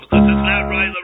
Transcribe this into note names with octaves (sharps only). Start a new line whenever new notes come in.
C#2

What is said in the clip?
because it's not royal